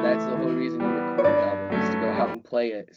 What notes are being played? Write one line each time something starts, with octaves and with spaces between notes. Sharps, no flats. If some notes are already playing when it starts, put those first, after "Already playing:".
Already playing: E3 A3 E4
E3
G3 B3
C#5
G2 D5
F#3 A3 C#4
G3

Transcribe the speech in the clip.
That's the whole reason you record an album is to go out and play it.